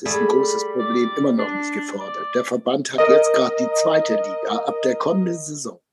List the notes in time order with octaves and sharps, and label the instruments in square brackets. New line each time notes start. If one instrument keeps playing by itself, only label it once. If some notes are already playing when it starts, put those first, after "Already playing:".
[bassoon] G3 [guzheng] A3 G#4 [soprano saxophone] B5
[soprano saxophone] D5
D4
D5
[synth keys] A#4 D#5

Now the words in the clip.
ist ein großes Problem, immer noch nicht gefordert. Der Verband hat jetzt gerade die zweite Liga ab der kommenden Saison.